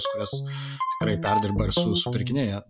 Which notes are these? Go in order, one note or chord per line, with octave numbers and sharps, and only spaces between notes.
C#5
C#3
C6
E3
A5
G#1
F3
B2